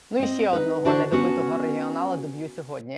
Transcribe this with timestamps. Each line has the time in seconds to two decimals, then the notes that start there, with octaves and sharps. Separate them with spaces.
0.20 C4 D#5
0.53 D#4 B4
0.85 D3 D4 F#4 C5 F5 A5
1.12 B3 C#4 F#4